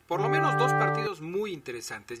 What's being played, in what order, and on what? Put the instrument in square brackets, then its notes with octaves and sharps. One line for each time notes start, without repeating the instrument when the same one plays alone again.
[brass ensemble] D3 G4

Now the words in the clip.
por lo menos dos partidos muy interesantes.